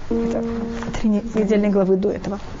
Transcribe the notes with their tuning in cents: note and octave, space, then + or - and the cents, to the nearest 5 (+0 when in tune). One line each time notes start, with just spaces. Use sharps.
A#3 -15
G3 +5